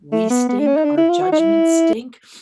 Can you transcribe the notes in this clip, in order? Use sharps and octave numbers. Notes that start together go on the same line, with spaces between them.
A3
B3
B3
D4
C#4
D#4
D4
E4
F4
F#4
D#4
E4